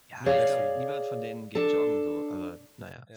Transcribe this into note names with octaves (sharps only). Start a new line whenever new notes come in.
G#4 C#5 D5 F5
D4 A4